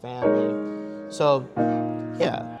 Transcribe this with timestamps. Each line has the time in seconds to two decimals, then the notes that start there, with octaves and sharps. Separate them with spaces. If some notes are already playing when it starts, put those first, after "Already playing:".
0.22 G#3 D#4 A#4 C#5
1.56 A#2 A#3 D#4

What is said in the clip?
family. So, yeah,